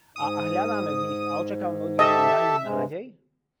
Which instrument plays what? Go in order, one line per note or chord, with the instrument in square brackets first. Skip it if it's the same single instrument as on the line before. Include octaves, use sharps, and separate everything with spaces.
[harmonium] G#2 [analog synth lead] D#6
[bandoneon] G4 A4 A5 [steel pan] D#5 [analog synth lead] E5
[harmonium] G2 C3 G#3